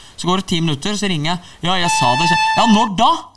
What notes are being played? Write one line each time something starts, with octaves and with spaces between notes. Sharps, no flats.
A5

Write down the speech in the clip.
Så går det ti minutter, så ringer jeg. Ja, jeg sa det. Ja, når da?